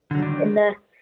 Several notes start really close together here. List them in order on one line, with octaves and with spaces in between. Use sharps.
D3 F#3 G3 D4 D#3